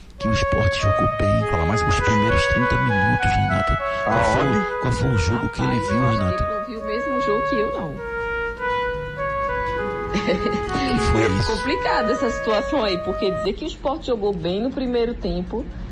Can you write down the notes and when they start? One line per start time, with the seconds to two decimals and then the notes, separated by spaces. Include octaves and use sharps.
0.21 C#5
0.81 D#5
1.11 D#5
1.41 G#4
1.71 G#4
2.00 B4
2.30 C#5
2.60 B4
2.90 G#5
3.19 F#5
3.50 E5
3.80 C#5
4.10 B4
4.39 G#4
4.70 B4
5.00 A#4
5.60 B4
5.89 C#5
6.18 D#5
6.79 C#5
7.99 A#4
8.59 B4
9.18 C#5
9.48 B4
9.78 G#4
10.08 G#4
10.38 G#4
10.68 F#4
10.97 G#4
11.28 B4
11.57 B4
11.87 D#5
12.18 C#5
12.48 C#5
12.78 D#5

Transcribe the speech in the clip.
que o esporte jogou bem. Fala mais Os baixo. primeiros 30 minutos, Renata. Qual foi, qual foi o jogo que ele Rapaz, viu, eu acho que Renata? ele não viu o mesmo jogo que eu, não. Foi isso. Complicada essa situação aí, porque dizer que o esporte jogou bem no primeiro tempo,